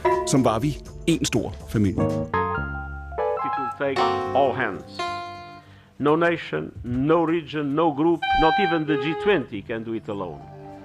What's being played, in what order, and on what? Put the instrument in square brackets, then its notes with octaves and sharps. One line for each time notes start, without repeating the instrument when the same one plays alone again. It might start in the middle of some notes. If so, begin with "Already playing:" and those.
[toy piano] F4 F#4 D#5 F5 B5
[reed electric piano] G#2 D#3 A#3 C#5
F#2 A4 A#5 C6 D#6 G#6
C#2 F6
A4 B4 D5 G#5
G#5 C6 E6
G#5 E6
[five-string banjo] A#3 C4 A4 [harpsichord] F#4
[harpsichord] F4
[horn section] G5
G#4